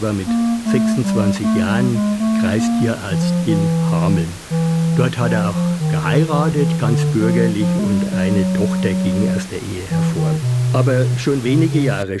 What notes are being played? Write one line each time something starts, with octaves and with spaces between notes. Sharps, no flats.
A#3
A3
G3
A3
G3
G#3
A3
A#3
E3
F3
E3
E3
E3
F3
F3
D#3
D#3
E3
E3
D3
F3
F3
G#3
G3
F#3
E3
D#3
B2
C3
C#3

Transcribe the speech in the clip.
war mit 26 Jahren Kreistierarzt in Hameln. Dort hat er auch geheiratet, ganz bürgerlich, und eine Tochter ging aus der Ehe hervor. Aber schon wenige Jahre